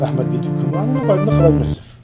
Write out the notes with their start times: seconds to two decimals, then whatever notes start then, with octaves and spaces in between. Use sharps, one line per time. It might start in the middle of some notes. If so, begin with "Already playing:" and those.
Already playing: D3
0.15 F3
0.45 D3
0.73 D3 C5
0.95 C5
1.03 D3 A#4
1.10 C5
1.17 D5
1.30 D2 D5
1.40 E5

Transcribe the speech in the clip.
أحمد بيده كمان ونقعد نقرأ ونعزف